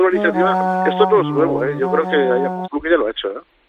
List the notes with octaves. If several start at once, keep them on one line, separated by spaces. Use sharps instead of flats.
G#3
F#3
D3
C#3
D3
F#3
F#3